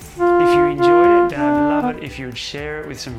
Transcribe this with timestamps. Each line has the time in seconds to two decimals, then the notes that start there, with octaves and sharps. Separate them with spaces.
0.19 F4
0.76 F4
1.32 D4
1.82 B3